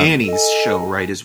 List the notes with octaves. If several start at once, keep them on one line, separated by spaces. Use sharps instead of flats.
A4 D#5 G#5